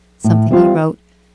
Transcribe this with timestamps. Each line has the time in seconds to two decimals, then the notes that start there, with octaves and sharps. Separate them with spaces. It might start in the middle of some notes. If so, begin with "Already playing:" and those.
0.24 A2
0.51 G3 C4 F4